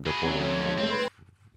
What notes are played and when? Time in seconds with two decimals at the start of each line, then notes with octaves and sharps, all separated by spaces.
0.06 F#3 G#4 B5
0.24 C3 F#3 C#4 D5
0.40 F2 C#5
0.58 B1 G#2
0.78 C2 G#2 A3 C4
0.90 B4 B5 C6 G#6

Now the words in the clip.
Гапонова, в,